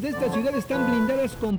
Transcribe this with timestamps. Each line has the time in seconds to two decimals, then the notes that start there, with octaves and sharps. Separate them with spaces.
0.12 F2 D3 F3 D5
0.32 C#5
0.52 C#5
0.72 F2 F3 B4